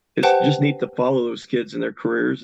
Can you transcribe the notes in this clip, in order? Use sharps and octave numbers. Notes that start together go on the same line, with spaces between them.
G4 B4 C5 F#5 G5 A5